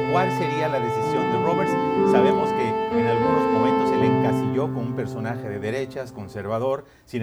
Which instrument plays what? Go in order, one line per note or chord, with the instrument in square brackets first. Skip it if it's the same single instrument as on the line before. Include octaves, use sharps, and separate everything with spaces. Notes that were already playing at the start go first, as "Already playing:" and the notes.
Already playing: [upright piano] C3 [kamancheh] A4
[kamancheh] A4
[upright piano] D#3
F#3
F#3
D3
C4
F#3
G3
A3
[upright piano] A#3 [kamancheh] A4
[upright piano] C4
C4
A3
G3
C3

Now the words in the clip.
¿Cuál sería la decisión de Roberts? Sabemos que en algunos momentos se le encasilló como un personaje de derechas, conservador, sin